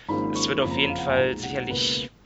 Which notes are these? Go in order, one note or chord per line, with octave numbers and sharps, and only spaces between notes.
G#1 G#2 F3 A#3 C#4 B5
C#6
F#1 F2 F3 A#3 C#4 B5
A#5
B5
F5
F#5
G#5
B1 A#2 G#3 A#5
F#5
C#2 B2 A#3 C#4 B4